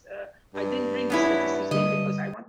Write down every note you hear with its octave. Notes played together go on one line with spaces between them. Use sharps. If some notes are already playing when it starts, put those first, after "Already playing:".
G2
B3 C#4 E4
D3 G3 D#5